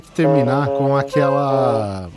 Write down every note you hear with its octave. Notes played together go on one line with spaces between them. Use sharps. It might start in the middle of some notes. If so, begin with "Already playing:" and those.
C#3
C#3
C#3
C5
C#3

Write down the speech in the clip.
que terminar com aquela